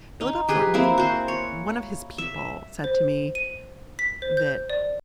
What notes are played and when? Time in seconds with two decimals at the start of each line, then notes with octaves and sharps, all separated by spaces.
0.21 D#4
0.48 G4 G#4 B4
0.74 A#3 C4 E4 G#4
0.98 F#4 C5
1.28 C#5
2.18 E5
2.84 C5
3.35 D#7
3.99 B6
4.22 C5
4.37 G6
4.70 D5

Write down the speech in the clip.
Billy Bob Thornton's one of his people said to me that